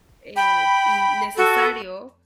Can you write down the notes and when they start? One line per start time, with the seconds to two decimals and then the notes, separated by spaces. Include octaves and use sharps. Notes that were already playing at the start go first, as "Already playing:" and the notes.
0.36 G5 B5
1.37 F#4 A4